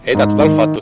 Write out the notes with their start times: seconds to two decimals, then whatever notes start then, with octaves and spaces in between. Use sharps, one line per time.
0.14 G#2
0.40 D#3